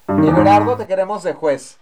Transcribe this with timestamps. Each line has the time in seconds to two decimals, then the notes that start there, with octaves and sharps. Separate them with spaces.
0.09 G2
0.18 D#3
0.27 E2
0.37 G#2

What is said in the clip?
Everardo, te queremos de juez.